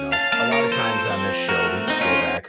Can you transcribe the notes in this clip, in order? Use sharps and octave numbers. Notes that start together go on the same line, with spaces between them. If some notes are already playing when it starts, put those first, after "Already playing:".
Already playing: C#4
F5 A5
A#3 F5 A5
A#4 C#5
F3 A4 C5
C4
A3 F#4 A#4
C4 D#4
C#4 F4